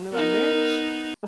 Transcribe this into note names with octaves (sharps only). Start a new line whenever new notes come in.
B3 D#4 A#4